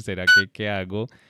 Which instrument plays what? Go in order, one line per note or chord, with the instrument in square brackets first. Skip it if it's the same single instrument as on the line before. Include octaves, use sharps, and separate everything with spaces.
[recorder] F#6